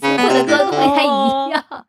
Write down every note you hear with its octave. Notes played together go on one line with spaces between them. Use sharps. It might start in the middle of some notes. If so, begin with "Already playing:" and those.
C#3
B3
C3
A2
G4
D3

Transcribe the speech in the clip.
会的歌都不太一样。